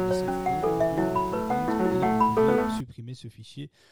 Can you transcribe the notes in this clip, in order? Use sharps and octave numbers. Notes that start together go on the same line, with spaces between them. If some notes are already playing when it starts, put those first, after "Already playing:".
Already playing: F#3
C#5
C#4
F#5
E3 A4
E5
F#3 E4
B5
A3 B4
B3 F#5
A3 E4
F#3
E4
F#3
A3 F#5
B5
A3 A4
B3
A3 A4